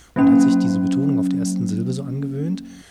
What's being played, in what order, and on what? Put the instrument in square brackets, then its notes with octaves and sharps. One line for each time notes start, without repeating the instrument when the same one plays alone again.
[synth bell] F#3 A#3 C#4